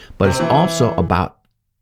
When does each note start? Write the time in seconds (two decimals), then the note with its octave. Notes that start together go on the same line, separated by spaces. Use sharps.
0.24 C3
0.32 C4
0.40 E3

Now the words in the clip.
but it's also about